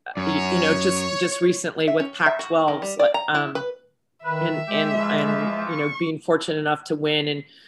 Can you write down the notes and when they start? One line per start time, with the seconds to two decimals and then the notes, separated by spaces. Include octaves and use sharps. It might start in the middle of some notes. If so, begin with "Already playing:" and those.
0.17 F#2 C#5
1.88 E5
2.00 C#4
2.26 E5
2.39 F#4
2.68 D#3
2.82 G3
3.00 D5
3.14 A#5
3.35 E4
3.55 B4
4.24 D#3 B4 E5
4.68 G#3 G4
4.96 E3 F3
5.70 C#6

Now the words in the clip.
You, you know just just recently with pac 12s um, and and and you know being fortunate enough to win and